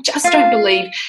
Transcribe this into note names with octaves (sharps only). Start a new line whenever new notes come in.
F4 F5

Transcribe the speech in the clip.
just don't believe